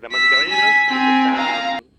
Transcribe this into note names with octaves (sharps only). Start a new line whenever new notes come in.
E6 B6
G#5 B6
C4 G#5
F5 A#5